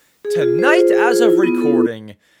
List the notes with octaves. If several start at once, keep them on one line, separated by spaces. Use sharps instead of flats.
G#4
F4
C5
F4
G#4
F4
E4
B3
A4